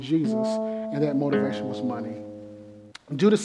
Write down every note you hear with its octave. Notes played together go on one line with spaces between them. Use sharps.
A3
G#2